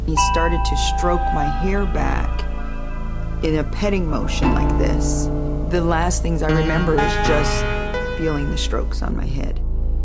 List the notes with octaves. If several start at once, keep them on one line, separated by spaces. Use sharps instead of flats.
G5 B5 E7 F#7
D3 C4 F4 A5 B5
D#3
G#3 G#5
B2
B4